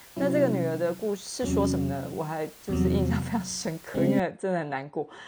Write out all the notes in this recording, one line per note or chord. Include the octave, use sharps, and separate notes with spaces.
C3 F#3 C#4 E4
E2 C3 F#3 C#4
E2 C3 F#3
C#3 G#3 C4